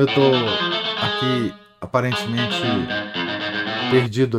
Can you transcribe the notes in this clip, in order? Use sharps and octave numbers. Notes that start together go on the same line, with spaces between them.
A2
B2
E3
G#3
F3
A3
A3
G#3
G#3
G#3
F3
B2
G#2
F2
G#2
G#2
G#2
A2
B2
A2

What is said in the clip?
eu tô aqui aparentemente perdido